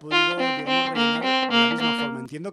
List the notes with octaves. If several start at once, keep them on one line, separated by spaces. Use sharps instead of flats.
F4
C4
C4
A#3
C4
A#3
A#3